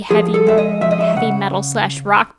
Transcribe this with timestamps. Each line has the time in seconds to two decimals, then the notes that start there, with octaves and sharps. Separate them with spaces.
0.11 F3 G#4
0.34 A4
0.47 G#3 E5
0.58 D#5
0.81 F3 E5
0.91 D#5
1.01 E5
1.16 C#3 F#5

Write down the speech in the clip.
heavy heavy metal slash rock